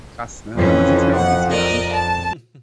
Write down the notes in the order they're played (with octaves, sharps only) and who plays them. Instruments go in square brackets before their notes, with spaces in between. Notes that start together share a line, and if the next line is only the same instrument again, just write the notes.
[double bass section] F2 [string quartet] E3 C#4
[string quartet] F#5
A#4 D5 D#5
A5